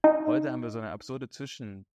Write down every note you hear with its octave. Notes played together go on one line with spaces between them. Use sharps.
D#4